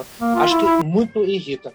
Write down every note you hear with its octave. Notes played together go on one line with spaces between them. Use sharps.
A#3
F4
E4
E4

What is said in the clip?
acho que muito irrita.